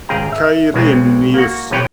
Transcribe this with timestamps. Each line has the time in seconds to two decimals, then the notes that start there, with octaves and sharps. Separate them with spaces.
0.09 G#1 C#2 G#4 F5 G5 A#5
0.32 E5
0.74 B1 B2 G#3 C4
1.34 A#3 F#4
1.71 B1 C3 E3 B4 C#5 G5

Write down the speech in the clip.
Kairenius